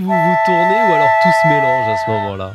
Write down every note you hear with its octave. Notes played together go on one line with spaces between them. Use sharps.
E5 A5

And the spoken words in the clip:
vous vous tournez ou alors tout se mélange à ce moment-là?